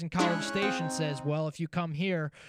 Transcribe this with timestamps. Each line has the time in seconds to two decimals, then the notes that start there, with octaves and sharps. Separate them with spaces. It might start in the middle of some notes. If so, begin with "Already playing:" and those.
0.19 G#3 C#4 D4 E4 C#5 F#6
0.62 C4 F4 G#4 F#6
0.80 D#4